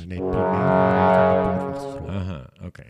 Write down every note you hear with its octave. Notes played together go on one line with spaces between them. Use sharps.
F#2 C#3